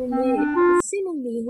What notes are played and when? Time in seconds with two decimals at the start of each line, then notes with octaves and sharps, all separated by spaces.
0.11 C4
0.24 C4
0.36 D4
0.56 F4